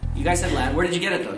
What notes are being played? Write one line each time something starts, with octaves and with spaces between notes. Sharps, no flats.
E1